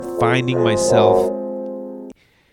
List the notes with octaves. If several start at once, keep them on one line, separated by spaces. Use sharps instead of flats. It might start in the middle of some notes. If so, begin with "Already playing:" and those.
Already playing: A#2 F#3 C4
F2
F2 C3 F3 G#3
F#2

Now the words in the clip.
finding myself